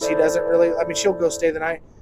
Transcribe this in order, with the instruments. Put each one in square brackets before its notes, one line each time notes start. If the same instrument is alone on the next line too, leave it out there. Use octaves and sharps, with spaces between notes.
[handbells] E4 A4 C5 D5 D#5